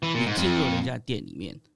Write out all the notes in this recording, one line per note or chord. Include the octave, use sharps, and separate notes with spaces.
E3
A#2
G#2
F2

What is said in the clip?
你进入人家的店里面，